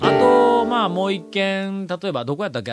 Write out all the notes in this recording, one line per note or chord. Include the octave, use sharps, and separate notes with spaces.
A3 D4 G4 A#4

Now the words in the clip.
あと、まあ、もう一軒、例えば、どこやったっけ？